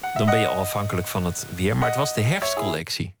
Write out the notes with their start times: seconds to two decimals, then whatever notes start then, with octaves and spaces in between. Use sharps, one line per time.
0.03 F#5
0.16 E5
0.27 D#5 F#5
1.82 D#5 F#5
2.42 C#5 E5
2.56 E4 G#4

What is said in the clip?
Dan ben je al afhankelijk van het weer. Maar het was de herfstcollectie.